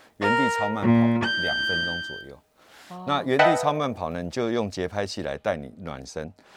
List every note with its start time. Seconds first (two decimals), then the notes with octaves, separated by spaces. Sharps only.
0.21 A#4
0.82 A#2
1.24 G6
3.39 B4 D#5 E5 F#5 G5 A5